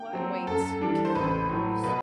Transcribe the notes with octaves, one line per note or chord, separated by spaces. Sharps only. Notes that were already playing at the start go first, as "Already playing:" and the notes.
Already playing: G5
F#3 C4
F#2 A4
E3 G3 D4
C5
A1 B4
A2 F#3
B2 B4